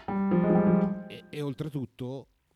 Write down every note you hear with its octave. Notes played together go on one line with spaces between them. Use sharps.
G3
F3
G#3
F3
G3
F3